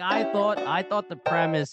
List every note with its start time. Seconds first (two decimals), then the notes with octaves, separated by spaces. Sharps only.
0.10 C#4 E4 G4
0.56 D4 F#4
1.26 A#4 C5 D#5 G5 A#5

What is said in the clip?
I thought I thought the premise